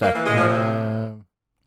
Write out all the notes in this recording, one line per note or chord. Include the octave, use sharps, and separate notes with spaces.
A#3
E3
G#3
F3
C3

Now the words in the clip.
där. Mm. Eh,